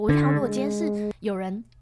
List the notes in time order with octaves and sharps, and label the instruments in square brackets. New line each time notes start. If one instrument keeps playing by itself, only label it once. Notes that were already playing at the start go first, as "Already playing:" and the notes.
[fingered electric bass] D3
[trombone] G#3